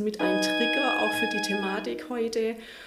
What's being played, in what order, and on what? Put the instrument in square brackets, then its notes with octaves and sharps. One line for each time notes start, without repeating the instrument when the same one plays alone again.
[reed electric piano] D#4 B4 D#5 [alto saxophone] G#5